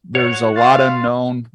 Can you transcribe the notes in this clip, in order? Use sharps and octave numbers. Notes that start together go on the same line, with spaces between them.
F#4 C#5
F5 C6 A6